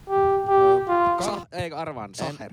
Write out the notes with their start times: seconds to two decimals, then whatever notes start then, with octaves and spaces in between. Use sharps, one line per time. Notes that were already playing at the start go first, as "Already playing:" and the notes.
0.09 G4
0.48 G4
0.88 F4